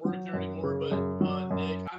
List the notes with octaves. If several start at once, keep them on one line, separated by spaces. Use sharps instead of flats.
F#3
F#2
C#3
F#2
F#3
F#2